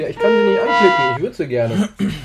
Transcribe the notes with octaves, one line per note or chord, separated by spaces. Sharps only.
A#4
F5 B5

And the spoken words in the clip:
Ja, ich kann sie nicht anklicken. Ich würde sie gerne.